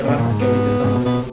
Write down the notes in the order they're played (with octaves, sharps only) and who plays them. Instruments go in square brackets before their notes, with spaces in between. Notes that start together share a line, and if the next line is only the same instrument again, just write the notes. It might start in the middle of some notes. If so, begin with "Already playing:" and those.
Already playing: [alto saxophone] A#3
[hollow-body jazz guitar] B2
A#2
F#2
G#2
[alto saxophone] B3
[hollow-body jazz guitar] G#2
B2
[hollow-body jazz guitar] B2 [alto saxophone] B3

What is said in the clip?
RAM, que ahorita estamos de acuerdo